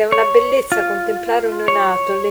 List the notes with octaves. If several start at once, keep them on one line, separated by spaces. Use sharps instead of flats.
C#5
F4
C#5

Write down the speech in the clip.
è una bellezza contemplare un neonato, le